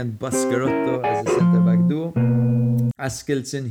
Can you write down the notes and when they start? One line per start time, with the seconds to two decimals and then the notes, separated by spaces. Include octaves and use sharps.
0.32 C4 G4 C5
0.65 C#4 E4 A#4
1.04 G#4 D5 F#5 G#5
1.26 F4 F#4 G#4 A4 B4 C#5
1.40 F3 C6
2.16 B2 A#3 B4